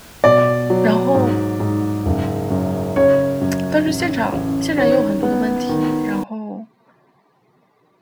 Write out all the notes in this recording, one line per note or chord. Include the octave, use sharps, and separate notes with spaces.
B2 D5
F#3
G#2
G#2
F#1
F#2
C#3 C#5
F#2
A1
A1
D#3 C#5
B3
D#3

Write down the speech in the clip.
然后，当时现场现场也有很多的问题，然后。